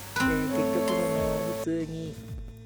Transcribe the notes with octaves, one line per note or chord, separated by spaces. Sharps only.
C4 B4
A3 C#5
C6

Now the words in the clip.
で結局その普通に、